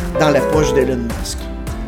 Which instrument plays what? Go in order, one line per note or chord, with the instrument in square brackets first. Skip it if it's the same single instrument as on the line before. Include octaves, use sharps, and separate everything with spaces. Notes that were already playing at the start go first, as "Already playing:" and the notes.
Already playing: [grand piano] F3
C5 D5
G#3 B4 C#5
A#4
A4 B4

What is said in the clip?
dans la poche d'Elon Musk.